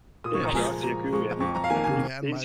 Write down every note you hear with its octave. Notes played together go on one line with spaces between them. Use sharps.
A#2 D#6
C#6
A#5
F3 G#3 G#5
A#2 A#5
F3 G#3 C#6
F2 C#6
A#5
F5
D#3 A#3 G#5
G#5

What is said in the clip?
det kommer jeg også til at købe, ja. Det, Du det, er det er en.